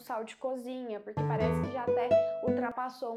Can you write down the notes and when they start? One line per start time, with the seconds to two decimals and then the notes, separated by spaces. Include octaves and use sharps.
1.17 D3
1.40 E2
1.63 D5
1.87 B4
2.11 E5
2.47 B3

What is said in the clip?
sal de cozinha, porque parece que já até ultrapassou